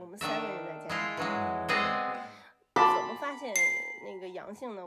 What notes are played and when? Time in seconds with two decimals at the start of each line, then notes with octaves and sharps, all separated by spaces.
0.21 D#3 D4 E5
0.89 G#3 E4 F4
1.17 E3 F#3 G#3
1.69 G#3 B3 C4 G#4 D5 D#5
2.76 A5 B5 C6 D6
3.56 C7